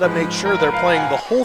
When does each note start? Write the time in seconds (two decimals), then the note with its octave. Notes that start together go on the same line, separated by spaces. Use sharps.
0.03 G#2 F3 G#3 B4
0.46 A#4
0.60 B4
0.74 F5
0.87 G#5
0.96 F#5
1.03 F5